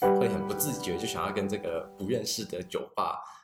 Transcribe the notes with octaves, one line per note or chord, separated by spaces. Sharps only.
G3 G4 B4 F#5